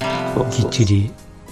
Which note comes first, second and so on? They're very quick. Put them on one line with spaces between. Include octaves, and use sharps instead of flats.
C3 G3 A3 B3 F3